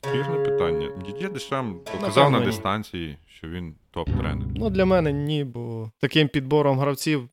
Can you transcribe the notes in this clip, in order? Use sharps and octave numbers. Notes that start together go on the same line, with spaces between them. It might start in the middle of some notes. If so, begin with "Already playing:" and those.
C#3 F5
A2 A3 E4
C#2 G2 B2